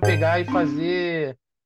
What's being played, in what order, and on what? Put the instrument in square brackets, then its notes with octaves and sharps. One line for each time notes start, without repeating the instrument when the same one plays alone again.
[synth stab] G#2 G6 D#7
[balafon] C4 D4